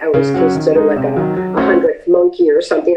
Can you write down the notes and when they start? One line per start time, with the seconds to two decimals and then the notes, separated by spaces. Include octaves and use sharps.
0.14 C#3
0.34 F#3 C#4 F#4
0.55 D#3
0.75 G#3 D#4
0.96 C3
1.16 D#3 F#3
1.36 F#3
1.57 A3 C#4 F#4 C5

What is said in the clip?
I was considered like a, a hundredth monkey or something.